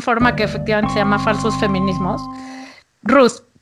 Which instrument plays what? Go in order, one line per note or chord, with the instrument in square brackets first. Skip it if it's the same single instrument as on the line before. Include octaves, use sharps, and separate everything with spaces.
[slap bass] G1 D#2 [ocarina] D5
[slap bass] G1 [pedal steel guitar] C4 C#6 [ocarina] C6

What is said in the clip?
forma que efectivamente se llama falsos feminismos, Ruth,